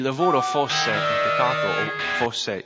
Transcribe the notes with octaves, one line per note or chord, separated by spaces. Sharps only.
F#5 D6
D#3 E4 G5
D#3 D5 E5
G#4
E2 G3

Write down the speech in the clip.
lavoro fosse un peccato o fosse